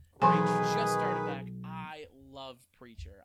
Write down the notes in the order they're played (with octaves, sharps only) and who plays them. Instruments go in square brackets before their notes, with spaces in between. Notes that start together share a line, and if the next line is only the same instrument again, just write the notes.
[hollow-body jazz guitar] B1 [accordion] D#3 B4 [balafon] E3 F#3 G#5 [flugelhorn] G#4